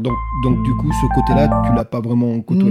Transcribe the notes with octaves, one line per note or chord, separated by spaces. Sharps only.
A1 C6
A2 F3 A3
A1 A5
G5
A2 F3 A3 F5
D5